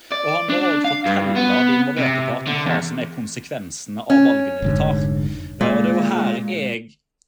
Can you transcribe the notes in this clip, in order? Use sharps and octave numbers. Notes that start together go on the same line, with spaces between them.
D5
D4
F5
G2
B3
C3
D3
E2
C#4
F1 G#2 D3
A#2 G#3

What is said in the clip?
og han må òg fortelle de involverte partene hva som er konsekvensene av valgene de tar. Eh, og det er jo her jeg